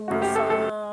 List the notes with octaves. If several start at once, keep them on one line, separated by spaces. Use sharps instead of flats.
F#1 F#2 F#3 A3 F#4
G4
A4
A4